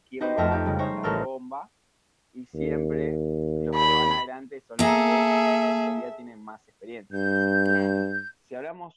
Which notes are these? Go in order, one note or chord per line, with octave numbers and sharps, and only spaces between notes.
D#4 F#4 G4 B4 C5 D#5
F2 A3 E5 A#5 F6 E7
D#4 G4
C#3 G3 G#3
D#4 C5 C#5 A#5
A1 A4 A#4 E6 F6
D#2
B5
A#3 G#4 A4 E5 A#5
G2 G6